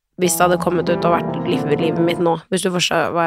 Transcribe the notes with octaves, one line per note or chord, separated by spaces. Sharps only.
E3
E2
E2
C3 F3
G3
E3
A3
E2 A#3
C3 C4 E4
A#3
A#2 C4
D3 D4
A4
F3 A3 F4
E4